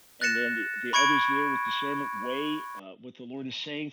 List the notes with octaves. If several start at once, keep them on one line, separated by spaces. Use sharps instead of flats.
F#6 A6 A#6 C#7 E7
B5 C#6 G#6 C#7 D7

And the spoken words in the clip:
and then the, the others there with discernment weigh uh, what the Lord is saying